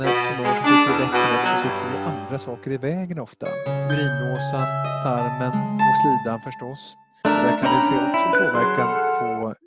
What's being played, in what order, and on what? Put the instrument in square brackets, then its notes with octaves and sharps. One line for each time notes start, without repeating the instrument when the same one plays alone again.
[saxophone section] B2
G#3
D4
E2
B2
F#3
G2
[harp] C#5
C#3
G6
G#5
E5
D#5
A5
G#3
A5
[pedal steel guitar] A3 D4 A#4 E5
C#4 D4 G5 A#5 B5
E4
B4 F#6
F#3 G#4 C6
A4 F#5 F6